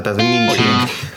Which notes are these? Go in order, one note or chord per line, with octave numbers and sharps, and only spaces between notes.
F4
B2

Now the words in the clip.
tehát hogy nincs Olyan. így